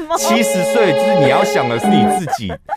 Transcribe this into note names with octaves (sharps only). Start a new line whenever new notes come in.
A3 G#4 C#5
D3 G#3 F4 G4 F#5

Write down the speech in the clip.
七十岁就是你要想的是你自己，